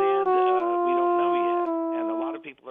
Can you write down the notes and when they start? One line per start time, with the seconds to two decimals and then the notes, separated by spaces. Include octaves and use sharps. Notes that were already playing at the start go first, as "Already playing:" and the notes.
Already playing: G4
0.26 F#4
0.60 F4
1.66 E4